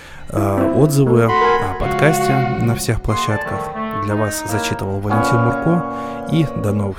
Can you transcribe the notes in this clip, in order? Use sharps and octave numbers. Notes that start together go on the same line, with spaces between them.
E4
C4 E4
A3
F#4 B5 C6
A#4 G#5
C#3 F3 G#3 F#4 F5
F#2 A#3 G#4 F#5 C6
A4 D5 G#5 A5
D3 D#3 F3 G3 A3
A3
D#4
D#3 F#3 A#3 D#4 E4 A#4
A#2 B3 C#4 F5